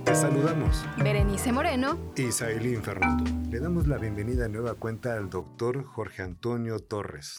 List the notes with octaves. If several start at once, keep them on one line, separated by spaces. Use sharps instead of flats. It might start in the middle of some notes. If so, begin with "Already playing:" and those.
D#3 B4 D5 F5
C#3 D7
D#2 B3 A#5 E6